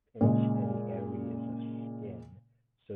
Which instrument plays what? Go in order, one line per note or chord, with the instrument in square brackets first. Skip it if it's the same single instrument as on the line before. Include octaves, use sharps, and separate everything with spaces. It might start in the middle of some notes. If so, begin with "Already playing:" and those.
[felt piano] A#2 C#3 G#3